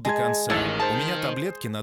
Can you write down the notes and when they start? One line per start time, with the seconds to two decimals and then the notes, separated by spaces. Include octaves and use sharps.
0.05 G#3 G#5 A5 G#6
0.50 A1 D#3 E4 A4
0.80 G#4 C5 A5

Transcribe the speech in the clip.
до конца. У меня таблетки на